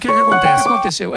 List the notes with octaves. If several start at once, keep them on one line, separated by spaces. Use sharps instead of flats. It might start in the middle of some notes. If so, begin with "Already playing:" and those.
C#5
F#5
G5
D6